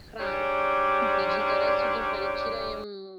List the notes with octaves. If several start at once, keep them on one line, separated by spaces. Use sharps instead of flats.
G#2 G3 D4 C#5 D5